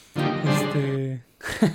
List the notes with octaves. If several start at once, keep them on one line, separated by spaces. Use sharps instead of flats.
D3 F3 A#3 D#4 G4
D3 G3 D4 G#4 C5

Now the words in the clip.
este,